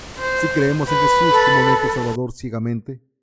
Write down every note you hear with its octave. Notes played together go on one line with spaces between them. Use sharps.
C5
B4
A4